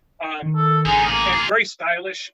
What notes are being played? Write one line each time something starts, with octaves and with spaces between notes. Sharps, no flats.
D#3
A4
A1 D3 D#4 G#4
A2 A#3 G#4
F4 G#4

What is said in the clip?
Um, and very stylish.